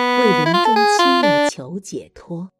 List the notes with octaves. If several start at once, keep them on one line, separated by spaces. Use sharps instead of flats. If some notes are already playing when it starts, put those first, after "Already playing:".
Already playing: B3
E4
F4
A4
G#4
F4
D4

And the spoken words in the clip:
为临终亲友求解脱。